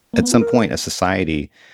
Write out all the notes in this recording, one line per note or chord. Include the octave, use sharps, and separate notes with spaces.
A#3
B3
F4
A#4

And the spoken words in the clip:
At some point, a society